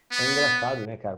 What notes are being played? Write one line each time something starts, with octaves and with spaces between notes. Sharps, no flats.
B3